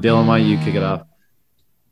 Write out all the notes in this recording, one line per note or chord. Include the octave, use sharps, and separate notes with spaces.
D#2 D#3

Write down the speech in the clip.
Dylan, why don't you kick it off?